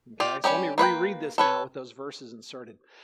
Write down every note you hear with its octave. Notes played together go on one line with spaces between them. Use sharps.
F4 G4 D5
G3 C#4 D#4 G4
A#3 B4 C#5 G5
A4 B4 C#5